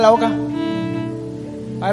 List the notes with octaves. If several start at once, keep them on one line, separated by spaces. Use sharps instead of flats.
D4
E4